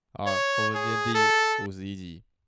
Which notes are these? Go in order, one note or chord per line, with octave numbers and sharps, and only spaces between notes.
C#5
G#4
A4